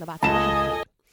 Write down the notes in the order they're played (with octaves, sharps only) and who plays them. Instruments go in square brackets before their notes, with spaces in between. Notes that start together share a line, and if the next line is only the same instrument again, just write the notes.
[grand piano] C#2 [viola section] A4 D#5 G#5 [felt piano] A5 E7